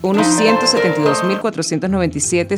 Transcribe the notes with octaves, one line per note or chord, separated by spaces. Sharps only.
D4
F3 D#4
D5
A#2 A4 C5
A#2 A#4 D5
A3 C5 D#5